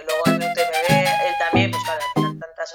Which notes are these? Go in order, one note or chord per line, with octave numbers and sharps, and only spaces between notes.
D#5
E3 G#3 C4 F4 E5
F5
F5
G5
A5
C3 D#3 G#3 C4 G#5
G#5
A2 F#3 B3 E4 G4
B5
A#5
B5
D#3 G#3 B3 D#4 G4 C6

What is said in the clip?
luego en UTMB él también, pues claro, al final tantas